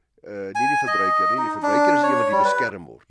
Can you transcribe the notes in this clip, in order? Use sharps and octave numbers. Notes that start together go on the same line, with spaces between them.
G#5
D#5
D#4
D4
C#5
G3
B4